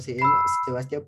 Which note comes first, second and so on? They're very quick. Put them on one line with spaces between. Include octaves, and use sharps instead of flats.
C7 B5 E6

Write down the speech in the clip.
se llama Sebastián